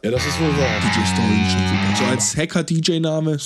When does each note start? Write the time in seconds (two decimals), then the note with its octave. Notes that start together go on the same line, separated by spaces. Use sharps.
0.16 F2
0.39 E2
0.61 F2
0.84 F#2
1.73 G2
1.90 G#2